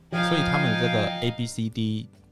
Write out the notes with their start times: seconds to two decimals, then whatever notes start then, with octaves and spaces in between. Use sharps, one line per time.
0.12 F3 D#4 F5 G5 G#5